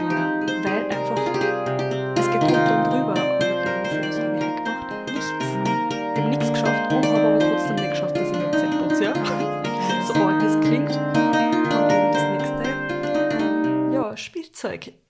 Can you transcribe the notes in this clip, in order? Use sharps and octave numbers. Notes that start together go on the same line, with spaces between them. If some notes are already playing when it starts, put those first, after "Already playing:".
Already playing: F3 G#3 D#4
G4
C4
G#3
C5
G3 G#4
C3 A#4
C4 G#4
F4
G4
G3 G#4
C3
G4
C4
G#3 F4
D#3
F4
D#4
C4
C4
C4 D5
F3 C5
G3 A#4
C5
D#3
D5
A#3
F3 A#4
C4 C5
G#3
C5
D#3 A#4
C3 A#4
A#3 A#4
G3 A#4
D3
A#3
G#3 C5
D#3
D5
C4
F3 C5
D3
D5
C4
G#3 F4
D4
F3
D#4
C4
D4
F3 D#4
D#4
D3 F4
G#3 G#4
A#3 A#4
A#3 C5
D#3 D#4
G#3
D3
C4
A#3 D#4
D#4
A#3
F4
D#3
D4
G3 A#4
D3 C5
C4
G3 C5
D3 F4
D4
C4 D#4
D4
G3 D#4
C3